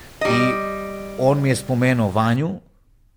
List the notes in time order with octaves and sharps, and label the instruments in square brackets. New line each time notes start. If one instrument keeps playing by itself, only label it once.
[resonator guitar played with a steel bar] G3 D#5